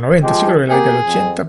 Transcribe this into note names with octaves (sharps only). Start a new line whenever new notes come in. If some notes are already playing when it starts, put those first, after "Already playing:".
F3 G#3 G4
A#3 G4 G#4
F2